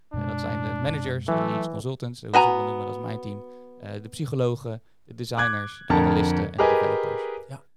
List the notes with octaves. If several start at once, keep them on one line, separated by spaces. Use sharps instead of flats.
F#2 B2 G#3 D4
E3 F#3 A3
B3 F#4 G#5 A#5
D6 F#6 G#6
F2 D3 A#4 A5
G4 G#4 A#4 B4 D#5 G#5